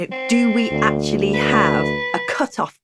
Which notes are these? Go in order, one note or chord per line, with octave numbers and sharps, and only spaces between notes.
C4
D2
B4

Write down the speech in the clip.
know, do we actually have a cut-off